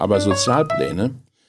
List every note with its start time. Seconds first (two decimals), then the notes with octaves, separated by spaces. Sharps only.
0.14 D4
0.31 C#5
0.47 D#6
0.70 E5